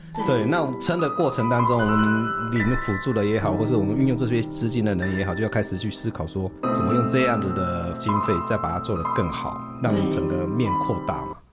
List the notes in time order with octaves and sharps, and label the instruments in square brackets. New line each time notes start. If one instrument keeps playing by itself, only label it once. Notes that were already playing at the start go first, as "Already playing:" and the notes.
[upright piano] A5
E3 G3 B3 B5
D#6
D#6
B5
C6
F#6
E6
F#6
B6
A6
C3 D#3 G3
A6
B2 A3 C4 D#6
D#6
E6
E6
C6
D#6
E6
D#6
C6
D#3 G3 C4
B5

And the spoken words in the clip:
对，对，那撑的过程当中，我们领辅助的也好，或是我们运用这些资金的人也好，就要开始去思考说，怎么用这样子的经费，再把它做得更好，让整个面扩大嘛。